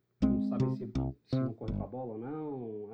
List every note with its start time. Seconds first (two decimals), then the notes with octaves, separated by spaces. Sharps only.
0.22 C2 G#3 C4
0.60 C3
0.95 C2
1.33 C3
1.68 G1